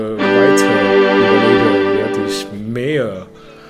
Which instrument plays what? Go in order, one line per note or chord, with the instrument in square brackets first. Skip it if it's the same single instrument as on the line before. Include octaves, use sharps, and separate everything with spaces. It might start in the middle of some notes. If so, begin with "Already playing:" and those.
[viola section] G3 B3 D4 G4